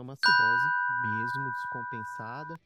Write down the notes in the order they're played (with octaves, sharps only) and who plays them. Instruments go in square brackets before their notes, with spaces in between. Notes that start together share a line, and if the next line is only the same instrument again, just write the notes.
[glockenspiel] B5 F#6 G6